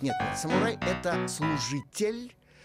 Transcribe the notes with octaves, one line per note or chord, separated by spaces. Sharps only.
F#5
G1 G5
G2 D3 F#3 B3
B1
B2 F#3
A1 B5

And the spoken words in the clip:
нет, нет. Самурай это служитель.